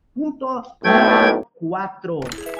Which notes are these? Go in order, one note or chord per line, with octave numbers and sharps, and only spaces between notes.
B1 A2 A3 G5 G#6